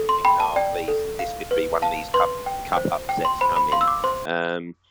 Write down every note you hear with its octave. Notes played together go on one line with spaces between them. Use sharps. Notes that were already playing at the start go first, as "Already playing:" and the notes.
Already playing: A4
C6
G5 B5
A5
D5 G5
A4
F5
B4
F5 A5
B4 C6
G5
C5
G5
C6
C5 B5
B5
F5 C6
E6
D6
C5 C6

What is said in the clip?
and thinking, oh, please, this could be one of these cup cup upsets coming. Um,